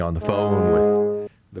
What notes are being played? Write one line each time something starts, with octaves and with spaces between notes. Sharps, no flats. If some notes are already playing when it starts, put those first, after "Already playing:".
G#2 G#3